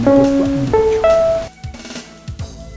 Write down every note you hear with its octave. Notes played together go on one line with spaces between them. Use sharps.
C#4
A4
E5